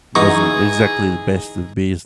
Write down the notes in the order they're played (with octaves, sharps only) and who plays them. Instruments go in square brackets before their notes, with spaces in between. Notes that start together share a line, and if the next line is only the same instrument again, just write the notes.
[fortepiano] E3 C#6 [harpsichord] D#4 [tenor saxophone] G#4